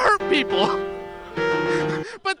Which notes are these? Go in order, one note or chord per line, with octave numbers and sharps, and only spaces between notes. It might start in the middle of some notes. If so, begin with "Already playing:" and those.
F3 G3 G4
F3 G3 G4
E3 F#3 A#4
D#3 F3
D#3 F3
D#3 F3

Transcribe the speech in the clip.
hurt people. but